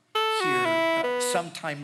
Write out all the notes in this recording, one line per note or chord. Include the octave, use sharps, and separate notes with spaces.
A4
F#4
E4
B3